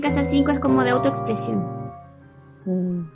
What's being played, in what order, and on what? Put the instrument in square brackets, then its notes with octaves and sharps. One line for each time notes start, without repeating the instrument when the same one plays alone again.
[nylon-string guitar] E2 C4 [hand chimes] B4 C#5 C7
[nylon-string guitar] A#2 C#3 G3 [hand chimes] G4 E5 A#5
[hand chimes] F5 C#6 D6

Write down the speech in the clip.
casa 5 es como de autoexpresión. Mm.